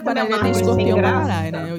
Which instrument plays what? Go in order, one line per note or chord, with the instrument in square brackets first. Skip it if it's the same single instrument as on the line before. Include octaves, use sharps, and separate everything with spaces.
[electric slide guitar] G2 F5 [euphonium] F#3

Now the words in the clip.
é bananeira tem escorpião pra caralho, né?